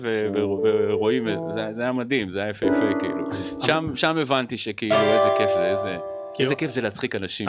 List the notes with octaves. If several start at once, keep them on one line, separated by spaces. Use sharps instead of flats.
G2
A4
A4
E3
C#4 D4 E4 G#4 A#4 B4
E4 F4 G4 D5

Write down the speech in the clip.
ו- ו- ורואים, זה, זה היה מדהים, זה היה יפהפה כאילו. שם, שם הבנתי שכאילו איזה כיף זה, איזה, כאילו- איזה כיף זה להצחיק אנשים.